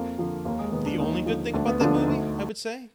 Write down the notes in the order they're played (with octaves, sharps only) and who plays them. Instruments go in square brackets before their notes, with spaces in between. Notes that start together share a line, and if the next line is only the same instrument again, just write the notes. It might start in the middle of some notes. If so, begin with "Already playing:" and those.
Already playing: [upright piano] F2 A#3
D3 F3
D#2 A#3
G#3
D#3 B3
D4
D#2 D#4
D3 F3
D2 D4
B3
D3 F3 D4
D#4
D2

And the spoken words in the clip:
the only good thing about that movie, I would say.